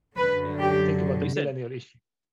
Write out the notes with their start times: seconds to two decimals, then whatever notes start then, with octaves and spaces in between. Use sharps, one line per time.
0.17 F#2 D3 F#3 B4
0.61 G4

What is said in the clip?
Yeah. Think about the you millennial said, issue.